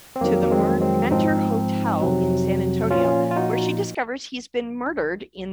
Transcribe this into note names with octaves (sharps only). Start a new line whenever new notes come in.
C4
F2 D#3 F#3 A#3
A#3
G#3 C4
G#3 C4
G#2 F3 C4 D#4
F2 C3 F#3
A#2 F3 C#4 F4
F4
D#4 F#4